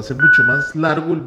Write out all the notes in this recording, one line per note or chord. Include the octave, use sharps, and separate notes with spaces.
F#6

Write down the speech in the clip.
hacer mucho más largo.